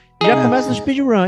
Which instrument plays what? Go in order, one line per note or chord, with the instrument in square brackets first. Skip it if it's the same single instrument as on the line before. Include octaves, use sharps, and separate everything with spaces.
[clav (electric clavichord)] D#4 G#4